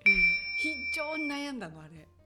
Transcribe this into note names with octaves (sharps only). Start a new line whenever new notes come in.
D7